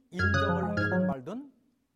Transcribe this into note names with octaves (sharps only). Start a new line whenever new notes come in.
F#2 F6 G#6
C#3 D#6 F#6
F3
G#3
G#2 F6 G#6
F#3